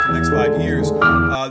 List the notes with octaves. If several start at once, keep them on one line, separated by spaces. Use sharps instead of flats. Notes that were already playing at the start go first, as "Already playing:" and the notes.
Already playing: E6 G#6
E2
D3 G#3
E2
D3 G#3
E2 D6 F6